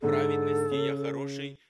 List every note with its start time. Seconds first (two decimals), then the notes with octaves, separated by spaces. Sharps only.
0.02 G#2 D3 A4
0.71 C#3